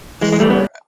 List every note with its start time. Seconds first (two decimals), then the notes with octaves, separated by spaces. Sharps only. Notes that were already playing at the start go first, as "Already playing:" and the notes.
0.21 E3 G#3
0.32 G#3
0.40 G3 A3
0.50 B3